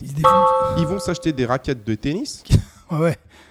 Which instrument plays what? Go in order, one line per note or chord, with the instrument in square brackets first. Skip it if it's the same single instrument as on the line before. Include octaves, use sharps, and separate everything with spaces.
[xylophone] C5 A5 C#6 D#6 E6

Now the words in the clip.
Ils se défoncent. Ils vont s'acheter des raquettes de tennis Ouais, ouais.